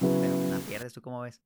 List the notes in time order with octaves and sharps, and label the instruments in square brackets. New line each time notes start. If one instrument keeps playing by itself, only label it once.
[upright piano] C#3 F#3 B3 E4 G#4